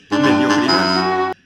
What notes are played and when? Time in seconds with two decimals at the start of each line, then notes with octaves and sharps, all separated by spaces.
0.11 G#2 D4
0.23 G#2
0.30 G2
0.49 G#2
0.68 F#2 E4
0.96 F#4